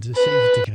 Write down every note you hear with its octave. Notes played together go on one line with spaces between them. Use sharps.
B4